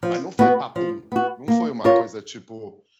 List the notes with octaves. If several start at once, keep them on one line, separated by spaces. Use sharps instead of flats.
F3
B3 F#4
F3
B3 F#4
A#3
F4 A#4 C#5